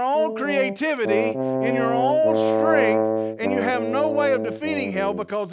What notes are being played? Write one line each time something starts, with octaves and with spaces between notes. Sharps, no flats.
A3
G3
A2
C3
A2
G2
A2
G2
F2